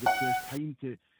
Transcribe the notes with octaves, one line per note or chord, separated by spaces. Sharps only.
F#5